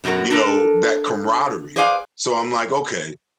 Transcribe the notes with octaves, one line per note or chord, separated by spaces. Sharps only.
F#2 B2 F#3 F#4 A#4
D4 A4 A#4 A5
G#4 B4 C5 D5 F5 G#5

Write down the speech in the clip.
you know, that camaraderie. So I'm like, okay,